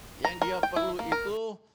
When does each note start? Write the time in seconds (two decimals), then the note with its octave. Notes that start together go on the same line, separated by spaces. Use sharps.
0.25 A#5
0.42 A#4
0.63 G5
0.76 E4
0.99 A#3
1.12 A#4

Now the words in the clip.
Yang dia perlu itu